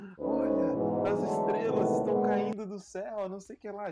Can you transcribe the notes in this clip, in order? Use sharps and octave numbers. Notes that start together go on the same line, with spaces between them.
D2 A3 C#4 D#4 B4 C5
G#2 B2 E3
D3 E3 F#3 G#3 A3 B3
A2 C3 D#3 G#3 A3 B3
A#2 D3 G#3 A#3 B3